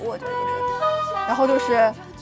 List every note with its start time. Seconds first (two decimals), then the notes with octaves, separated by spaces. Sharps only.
0.21 B4
0.80 D#5
1.14 G4
1.44 B4